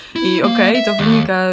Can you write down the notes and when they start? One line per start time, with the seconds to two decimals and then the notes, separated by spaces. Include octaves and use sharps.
0.16 E4
0.44 A#3
0.75 E5
0.99 D#2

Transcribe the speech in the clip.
I okej, okay, to wynika